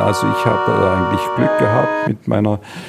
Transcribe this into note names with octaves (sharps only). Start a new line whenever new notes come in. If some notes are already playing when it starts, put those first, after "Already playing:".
Already playing: F#4 A#4 D5
D#4 G#4 B4 D#5 G#5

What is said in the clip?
Also ich habe äh, eigentlich Glück gehabt mit meiner